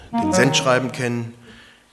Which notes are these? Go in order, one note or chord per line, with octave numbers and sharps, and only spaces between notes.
A#3
D#4
F#3
D#3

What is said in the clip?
den Sendschreiben kennen,